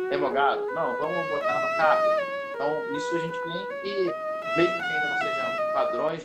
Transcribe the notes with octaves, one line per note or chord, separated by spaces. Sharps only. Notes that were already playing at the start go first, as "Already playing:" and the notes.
Already playing: F#4
G#4
B4
C#5
E5
D#5
C#5
A#4
B4
B4
C#5
D#5
E5
F#5
E5
D#5